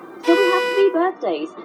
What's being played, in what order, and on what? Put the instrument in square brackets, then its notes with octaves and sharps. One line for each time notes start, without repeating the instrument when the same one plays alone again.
[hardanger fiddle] B4